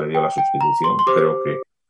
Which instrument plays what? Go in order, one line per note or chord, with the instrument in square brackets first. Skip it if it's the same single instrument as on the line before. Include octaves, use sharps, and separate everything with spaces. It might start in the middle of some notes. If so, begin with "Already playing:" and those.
[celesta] G5
G5
A#5
C6
C6
G4 C5 D6